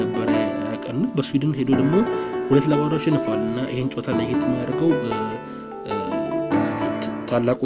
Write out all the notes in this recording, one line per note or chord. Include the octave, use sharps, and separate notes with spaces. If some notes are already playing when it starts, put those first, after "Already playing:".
Already playing: A1 F#4
F#4
D4
E4
B1 B2 F#4
A4
F#4
A4
F#4
A4
A4
A4
E4
E4
F#4
E2 D3 E4
D4
E4
F#4
B4
A4
A4
E4
E4
A1 A2 E3 D4
E4